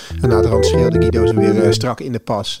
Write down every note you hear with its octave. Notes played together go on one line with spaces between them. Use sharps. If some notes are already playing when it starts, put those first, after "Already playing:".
E2
G4
E2 F4 A4
E2 G4 B4
A4
E3 G4 B4
E2 F4 A4
A2 F4 A4
G3 E4 G4
A2 F4 A4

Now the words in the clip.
En na de rand schreeuwde Guido ze weer eh, strak in de pas.